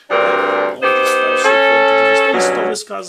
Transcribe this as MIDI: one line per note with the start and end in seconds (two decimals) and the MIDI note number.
0.10 0.68 38
0.10 0.68 43
0.10 0.68 60
0.10 0.68 62
0.10 0.68 70
0.82 1.42 59
0.82 1.42 63
0.82 1.42 67
0.82 1.42 72
1.44 2.31 61
1.44 2.31 69
2.33 2.69 38
2.33 2.69 43
2.33 2.69 47
2.33 2.69 54
2.33 2.69 61